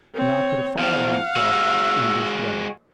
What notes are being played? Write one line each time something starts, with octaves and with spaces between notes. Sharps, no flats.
C4 C#5
E2 F3 F5 F#5
G#3 F#4 E6